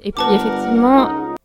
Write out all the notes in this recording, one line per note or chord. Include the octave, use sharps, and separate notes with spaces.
G1 A#4 B4 F#5 A5 D6
C#2 D#4